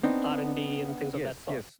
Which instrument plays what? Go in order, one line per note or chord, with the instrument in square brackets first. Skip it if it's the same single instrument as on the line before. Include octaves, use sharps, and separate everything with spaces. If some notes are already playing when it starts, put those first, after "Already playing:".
[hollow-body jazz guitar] B3 C4 D4 D#4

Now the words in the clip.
R and D, and things of that sort. yes.